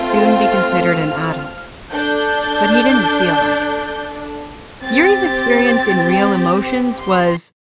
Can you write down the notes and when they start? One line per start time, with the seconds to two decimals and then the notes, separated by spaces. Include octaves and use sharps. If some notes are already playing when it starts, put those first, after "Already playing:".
Already playing: A3 C4 F4
0.47 F6
1.92 D4 A4 G6
4.82 C4 G4 A6
7.00 C6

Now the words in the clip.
soon be considered an adult. But he didn't feel like it. Yuri's experience in real emotions was